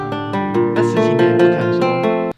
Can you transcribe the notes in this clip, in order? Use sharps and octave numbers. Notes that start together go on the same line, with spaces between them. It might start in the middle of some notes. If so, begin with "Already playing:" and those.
Already playing: D3 G4
D4
G3
A#2
A#2
A3
F3
F3
F4
C4
A3